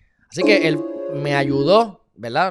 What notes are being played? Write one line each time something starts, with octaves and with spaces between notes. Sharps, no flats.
D4 E4 F4 G#4 C5 C#5